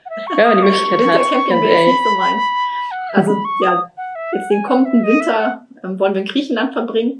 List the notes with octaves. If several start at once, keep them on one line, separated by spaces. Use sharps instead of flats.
F#5
E5
C#6
D#6
C#6
B5
F#5
E5
B5
C#6
D#6
F#5
E5
F#5
G#5
F#5
E5
D#5
E5
F#5